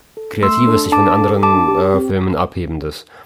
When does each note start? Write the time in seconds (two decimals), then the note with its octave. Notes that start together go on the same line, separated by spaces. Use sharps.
0.17 A4
0.43 A3 C6 E6
0.67 D4 A4
0.92 D4 A5 D6
1.18 A4
1.43 D4 A5 D6
1.68 G4
1.94 C4